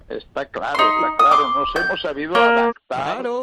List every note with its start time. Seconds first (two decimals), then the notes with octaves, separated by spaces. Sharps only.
0.75 D#4 C6
1.19 D#6
1.31 C6 D6
1.76 G6
2.35 A#3